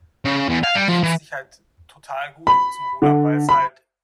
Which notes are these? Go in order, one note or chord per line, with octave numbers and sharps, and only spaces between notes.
C#3
E2
F5
G3
F3
E3
B5
D3
B5